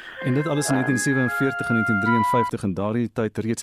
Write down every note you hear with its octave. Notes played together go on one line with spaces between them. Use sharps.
C5
G#4
F5
B5